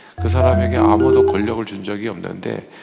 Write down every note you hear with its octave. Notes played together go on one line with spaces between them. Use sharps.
F2
E5
G3
E4
G4
G4
G#5